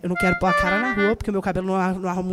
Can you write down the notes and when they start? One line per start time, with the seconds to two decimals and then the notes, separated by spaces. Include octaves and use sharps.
0.16 F5
0.47 D5
0.65 D4
0.83 G4
0.97 D4